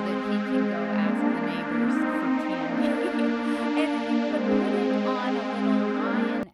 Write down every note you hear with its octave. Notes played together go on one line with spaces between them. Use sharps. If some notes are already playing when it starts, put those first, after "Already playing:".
Already playing: G#3 C4
A#3 D4
C4 D#4
A#3 D4
A#3 D4
G#3 C4
A#3 D4